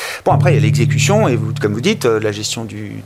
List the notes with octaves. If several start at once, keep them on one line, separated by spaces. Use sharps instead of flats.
F#2 A2 D3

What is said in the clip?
Bon, après, il y a l'exécution et vous, comme vous dites, euh, la gestion du,